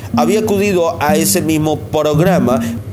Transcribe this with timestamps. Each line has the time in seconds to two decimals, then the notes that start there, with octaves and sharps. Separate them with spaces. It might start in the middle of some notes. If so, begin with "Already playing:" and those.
0.14 A#3
1.09 G3
2.14 D#3
2.26 F3
2.38 G3
2.51 A#3